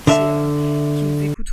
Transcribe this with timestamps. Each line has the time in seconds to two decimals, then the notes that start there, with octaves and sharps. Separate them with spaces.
0.07 D3 E5